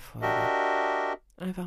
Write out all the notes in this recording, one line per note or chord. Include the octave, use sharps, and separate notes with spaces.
D4 F#4 G4 A#4 D#5 E5